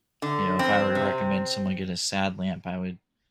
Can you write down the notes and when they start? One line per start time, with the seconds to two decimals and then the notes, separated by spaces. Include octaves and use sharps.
0.22 D3
0.59 F2 C4
0.95 C3